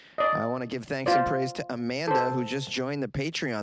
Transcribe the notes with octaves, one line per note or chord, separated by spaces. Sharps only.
D5 D#5
F4 C5 D5
A4 C5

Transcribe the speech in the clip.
I want to give thanks and praise to Amanda, who just joined the Patreon.